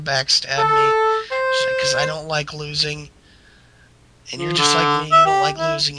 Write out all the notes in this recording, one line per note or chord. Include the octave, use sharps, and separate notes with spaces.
A4
C5
F3
D3
E5
G4
E4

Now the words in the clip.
backstab me? She's like, because I don't like losing. And you're just like me. You don't like losing